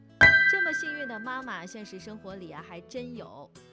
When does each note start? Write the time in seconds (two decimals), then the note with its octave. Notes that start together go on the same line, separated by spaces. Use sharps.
0.21 G6 B6